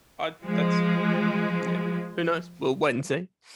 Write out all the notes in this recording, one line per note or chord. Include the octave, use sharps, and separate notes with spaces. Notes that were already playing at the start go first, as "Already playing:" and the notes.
F3 G#3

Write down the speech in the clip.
I that's yeah. Who knows? We'll wait and see.